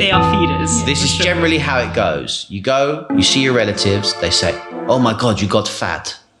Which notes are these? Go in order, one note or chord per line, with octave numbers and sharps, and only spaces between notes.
G#1 F2 E3 A5 D#6
F3 A3 C#4
F4 A4 D5
F3 B3 E4